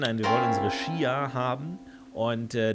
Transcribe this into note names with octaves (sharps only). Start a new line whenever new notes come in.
C4 C#4 E4 F4 A#4 C5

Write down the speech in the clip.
nein, wir wollen unsere Skier haben und äh,